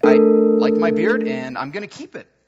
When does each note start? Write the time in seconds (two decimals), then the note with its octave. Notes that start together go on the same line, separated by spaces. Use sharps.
0.03 A3 D4 A4 A#4